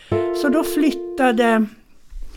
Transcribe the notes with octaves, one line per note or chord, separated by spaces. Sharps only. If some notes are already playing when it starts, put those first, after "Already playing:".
F4 A4 A#4 E5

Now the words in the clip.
Så då flyttade